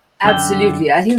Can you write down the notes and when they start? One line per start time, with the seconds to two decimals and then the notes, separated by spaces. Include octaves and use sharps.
0.25 F#2 D3 G5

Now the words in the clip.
Absolutely. I think